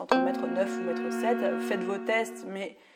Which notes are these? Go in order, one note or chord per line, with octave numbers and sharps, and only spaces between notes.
A#3 C4 F#4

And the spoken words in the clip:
entre mettre 9 ou mettre 7. Faites vos tests, mais